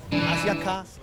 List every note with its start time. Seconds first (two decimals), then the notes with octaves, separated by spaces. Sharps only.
0.12 E3 D4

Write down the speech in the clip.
hacia acá.